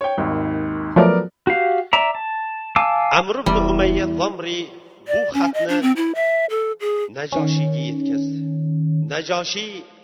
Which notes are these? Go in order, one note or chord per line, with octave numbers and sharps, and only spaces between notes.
C#5 G5
G#1 D#2
F3 F#3 A3 B3 A#4 D5
F#4 G4 F5
D5 E5 A#5
A5
F5 G#5 A5 D6 E6
F1 E2 G3
D5
C#4
D#5
D4
C4
E4
E5
A4
G#4
D#3 C#4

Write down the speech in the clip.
Amr ibn umayya zomriy bu xatni najoshiyga yetkazdi. Najoshiy